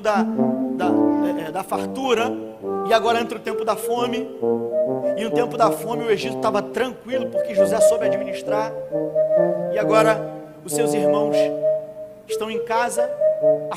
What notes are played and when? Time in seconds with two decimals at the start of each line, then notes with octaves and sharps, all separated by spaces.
0.15 A3
0.36 C3 A#3
0.59 C4
0.82 A2 D4
1.72 G2
2.17 A2
2.62 G2 G4
3.07 A2
3.47 G4
3.52 A4
3.82 A#4
3.97 C3
4.12 A4
4.41 A#2 A#4
4.71 D#5
4.87 C3
5.02 D5
5.32 D3
5.62 D#3
5.92 D3
6.22 C3
7.12 A#2 C5
7.34 D5
7.57 G2 D5
7.79 D#5
8.02 C3 D5
8.46 D3 C5
8.92 D#3 D5
9.14 D#5
9.28 D#5
9.37 F3 D5
9.60 C5
9.81 D#3
10.72 D3 A#4
11.02 D5
11.32 D#5
11.62 D#5
12.29 A4
12.53 A#4
12.75 C5
12.97 D5
13.20 D#5
13.42 D3 D#5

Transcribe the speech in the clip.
da, da, é, da fartura e agora entra o tempo da fome. E no tempo da fome o Egito estava tranquilo, porque José soube administrar. E agora os seus irmãos estão em casa, a